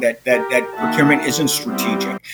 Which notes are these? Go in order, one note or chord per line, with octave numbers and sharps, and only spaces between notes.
G4 A#4
D#3 A#3 F#4 E5 F#5 A5
D3
G3 B3 C4 E4 G4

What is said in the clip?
That that that procurement isn't strategic.